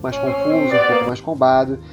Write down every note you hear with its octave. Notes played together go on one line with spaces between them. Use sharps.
C#4
C4
C#4
C4
B3 D5
A#3